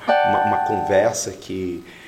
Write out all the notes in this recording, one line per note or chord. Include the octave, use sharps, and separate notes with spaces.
D5 F#5 G5 A5 D6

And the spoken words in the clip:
uma, uma conversa que